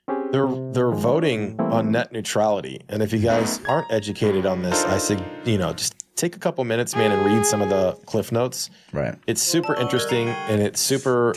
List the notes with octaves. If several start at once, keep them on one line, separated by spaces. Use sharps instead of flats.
C4 C#4 G4 G#4
C3
D#3 F3 G#3
D4 C#5
A2
E3 G3 A3 A#3 C4 E4
F#2 A3 B3 D#4
A#5 G#6
G2 G3
D4 D#4 F4 A4 A#4 C5
G#4
F4 C5
C4 D5 A5 E6
B3 C#4 C#6 F#7 G7
D3 G3 A#4 D#5 F6 F#6 G#6
A#5 C7 C#7 D#7
G5 G#6 G7